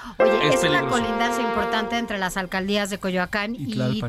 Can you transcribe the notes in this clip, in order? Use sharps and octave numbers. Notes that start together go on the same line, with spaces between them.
A#3 F4 G4 A4 C5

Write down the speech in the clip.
Oye, es es, una colindancia importante entre las alcaldías de Coyoacán y, Tlalpan.